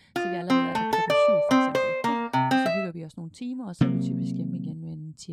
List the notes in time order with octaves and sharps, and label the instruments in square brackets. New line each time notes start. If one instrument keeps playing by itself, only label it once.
[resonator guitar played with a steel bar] F4
C4
A3
A4
D5
C4
C5
A#3
C3
C4
E5
[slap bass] C3 F#3 A#3